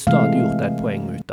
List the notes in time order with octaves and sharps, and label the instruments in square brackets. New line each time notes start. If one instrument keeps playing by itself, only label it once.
[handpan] C3 E3 G#3 A3 F5